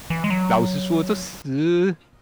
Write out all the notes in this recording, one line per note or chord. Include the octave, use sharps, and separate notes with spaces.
E3
G#3
F#3